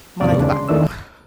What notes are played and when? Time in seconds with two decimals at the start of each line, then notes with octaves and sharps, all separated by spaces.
0.20 E2 C3 D5 F5
0.37 D2 C#3 G#3 D4
0.52 C6
0.69 E2 D#3 E3 A3 D4 E6